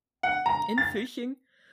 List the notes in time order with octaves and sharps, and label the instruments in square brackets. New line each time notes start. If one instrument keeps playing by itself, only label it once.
[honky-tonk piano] F#5
A#5
A6